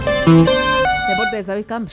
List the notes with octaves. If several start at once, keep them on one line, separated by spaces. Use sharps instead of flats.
D5
E3
C5
F#5